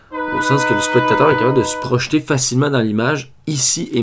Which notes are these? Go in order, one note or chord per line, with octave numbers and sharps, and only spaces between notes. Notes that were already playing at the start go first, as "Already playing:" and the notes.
D#4 B4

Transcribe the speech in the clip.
au sens que le spectateur est capable de se projeter facilement dans l'image ici et